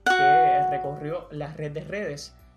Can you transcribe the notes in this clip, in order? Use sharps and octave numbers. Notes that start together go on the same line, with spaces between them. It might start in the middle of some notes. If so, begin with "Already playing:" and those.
F#4 F#5